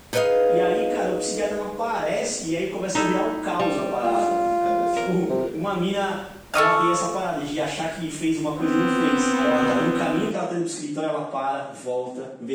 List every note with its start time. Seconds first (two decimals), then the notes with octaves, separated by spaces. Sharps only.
0.13 D#4 G#4 B4 D5 D#5 F5
2.95 D#4 E4 A4
3.59 G3
4.04 F4
4.96 A#4
5.30 C3
6.54 A4 C#6 D#6 F6
8.59 B3 C4